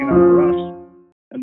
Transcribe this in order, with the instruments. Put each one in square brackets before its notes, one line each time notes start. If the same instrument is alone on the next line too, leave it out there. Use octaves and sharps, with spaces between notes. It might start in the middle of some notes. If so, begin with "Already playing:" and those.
Already playing: [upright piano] C#4
F3